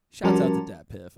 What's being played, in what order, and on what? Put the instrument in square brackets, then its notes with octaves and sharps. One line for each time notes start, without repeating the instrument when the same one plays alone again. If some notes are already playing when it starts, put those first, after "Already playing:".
[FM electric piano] F3 G3 C#4 F#4 A#4 A5